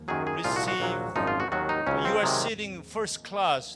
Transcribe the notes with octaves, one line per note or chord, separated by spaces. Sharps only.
F#2 D#3 F#3 G#4
G#4
C2 A#2 F3 F4
F#4
F#4
A#1 A#2 F#3
G#1 F#2 F3 D#4
F4
F#4
D#2 D#3 F#3 F#4
D#4
C#2 C#3 F#3 C#4
C4
C3 D#3 F#3 G#3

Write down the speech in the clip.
received You are sitting first class.